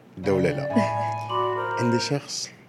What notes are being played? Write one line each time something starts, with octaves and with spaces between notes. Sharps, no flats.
C#3 D5 G5
A2 E5 G#5 B5
F#4 D5 B5 C6 F#7
A#4 C5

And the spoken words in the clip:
دولة لا. عندي شخص